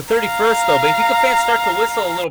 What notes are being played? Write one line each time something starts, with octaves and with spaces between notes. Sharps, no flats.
F5 A#5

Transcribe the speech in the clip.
31st, though, Benfica fans start to whistle a little